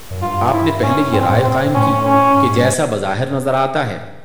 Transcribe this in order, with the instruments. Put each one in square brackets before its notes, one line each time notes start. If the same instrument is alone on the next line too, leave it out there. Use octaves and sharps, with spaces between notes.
[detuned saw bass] F#2
[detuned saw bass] G2 [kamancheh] F4
[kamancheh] E4
C#4
[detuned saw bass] G2 [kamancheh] C4
[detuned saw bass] A2
[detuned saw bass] A#2 [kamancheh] C4
[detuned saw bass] A2 [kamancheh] C#4
[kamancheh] C#4
[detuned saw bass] G#2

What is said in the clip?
آپ نے پہلے یہ رائے قائم کی کہ جیسا بظاہر نظر آتا ہے،